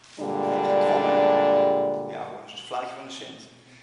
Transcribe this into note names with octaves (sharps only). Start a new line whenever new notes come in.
G2 A#2 D3 G3 G#3 D4